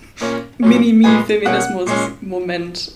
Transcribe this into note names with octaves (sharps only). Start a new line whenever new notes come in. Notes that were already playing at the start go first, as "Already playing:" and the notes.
A#2 A#3 C#4
A#2 F#3 C#4
A#2 G#3 B3 G#5
B2 A#3 C#4 F#5
A#2 G#3 C#4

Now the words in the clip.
Mini-Me-Feminismus-Moment.